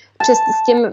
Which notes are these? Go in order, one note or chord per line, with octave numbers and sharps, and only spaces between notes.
A5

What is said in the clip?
přes s tím